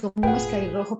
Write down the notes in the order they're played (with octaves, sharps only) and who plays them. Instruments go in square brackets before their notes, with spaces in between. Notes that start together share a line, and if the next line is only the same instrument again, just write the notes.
[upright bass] E1 A2 [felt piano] F4 B4 [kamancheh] G#4 [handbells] F#5 G5